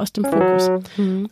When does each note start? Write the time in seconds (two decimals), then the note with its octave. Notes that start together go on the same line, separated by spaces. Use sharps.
0.24 C#4
0.32 E3
0.41 F#3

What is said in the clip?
aus dem Fokus. Mhm.